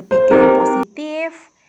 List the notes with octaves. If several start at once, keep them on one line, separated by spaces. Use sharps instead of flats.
C5
C4 D#4 G4 A#4